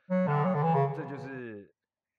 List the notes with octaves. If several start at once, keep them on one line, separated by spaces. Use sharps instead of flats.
F#3
D3
F#3
D3
E3
C#3